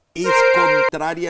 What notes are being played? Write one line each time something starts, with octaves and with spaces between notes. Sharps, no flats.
A#4 C5 C7 D7